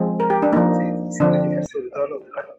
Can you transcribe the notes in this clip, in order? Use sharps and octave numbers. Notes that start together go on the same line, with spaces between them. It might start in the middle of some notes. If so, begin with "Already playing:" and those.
Already playing: F3 G#3 C4
A#4
G4
D4
F3 A#3 D#4
D3 F3 C4 D4